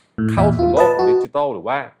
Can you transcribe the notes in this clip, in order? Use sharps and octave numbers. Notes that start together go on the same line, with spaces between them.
A2
E2 A#2 E5
F4
B4 D#5 A5
F#4